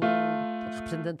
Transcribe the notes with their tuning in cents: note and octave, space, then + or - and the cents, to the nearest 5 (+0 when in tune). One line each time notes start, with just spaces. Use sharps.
A3 +0 F4 +5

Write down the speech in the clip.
O representante